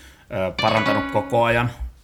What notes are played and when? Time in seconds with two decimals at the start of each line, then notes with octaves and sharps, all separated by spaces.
0.59 D5
0.68 C#5
0.77 B4
0.86 C#4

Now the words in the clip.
öö, parantanut koko ajan.